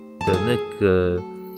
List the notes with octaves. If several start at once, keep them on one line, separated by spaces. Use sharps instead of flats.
A5
A4
G#4